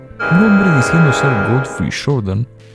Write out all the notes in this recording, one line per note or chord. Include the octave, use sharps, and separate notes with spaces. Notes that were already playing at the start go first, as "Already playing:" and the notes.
C#3 E3 G3 G#3 A#3